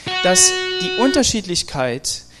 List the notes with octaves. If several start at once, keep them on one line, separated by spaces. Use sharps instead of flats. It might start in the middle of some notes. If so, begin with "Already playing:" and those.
F#4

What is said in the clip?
dass die Unterschiedlichkeit,